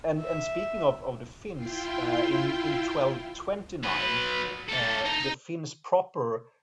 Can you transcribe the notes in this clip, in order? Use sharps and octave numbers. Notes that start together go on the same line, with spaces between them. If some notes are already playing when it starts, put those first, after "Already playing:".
E5
E4 F4 G5 C6
F#3 B4
A#3 A4
D#4 A#5